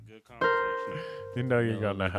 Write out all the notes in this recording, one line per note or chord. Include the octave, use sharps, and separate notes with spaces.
A#4 C5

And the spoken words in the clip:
a good conversation. You know you're middle of gonna the